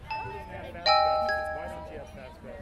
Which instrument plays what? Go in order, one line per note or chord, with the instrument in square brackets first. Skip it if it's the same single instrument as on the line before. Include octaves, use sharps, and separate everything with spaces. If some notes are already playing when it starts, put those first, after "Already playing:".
[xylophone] A5
D#5 G5 G#5 E6
G#6